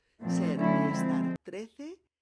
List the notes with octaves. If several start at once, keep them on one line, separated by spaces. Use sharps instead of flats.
A#2 F3 A3 C4
D3 F#3 A3 C#4 E4
F3 G#3 C4